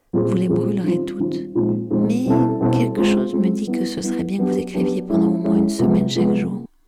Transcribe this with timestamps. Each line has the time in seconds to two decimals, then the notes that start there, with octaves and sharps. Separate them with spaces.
0.13 A#2 G3 C4 F4 G#4
0.49 A#2 G3 C4 F4 G#4
0.83 D#3 G3 C4 F4
1.19 D#3 G3 C4 F4
1.55 A#2 F3 G#3 C4 D#4
1.90 A#2 F3 G#3 C4 D#4
2.26 B2 G3 C4 E4 A4
2.60 B2 G3 C4 E4 A4
2.96 G#3 C4 F4
3.32 G#3 C4 F4
3.67 G3 B3 E4
4.03 G3 B3 E4
4.38 F#3 B3 D4 G4
4.74 F#3 B3 D4 G4
5.10 G#3 C#4 E4
5.44 G#3 C#4 E4
5.79 C3 F3 G#3 B3
6.15 C3 F3 G#3 B3
6.50 A#3